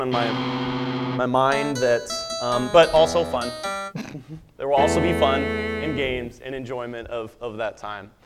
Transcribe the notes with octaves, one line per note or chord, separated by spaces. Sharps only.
C3 B3
A3
B4
E5
E5
G#3
D#4
E2
D#4
G3
E2 A3 A5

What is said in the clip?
in my, my mind that, um, but also fun. there will also be fun and games and enjoyment of, of that time.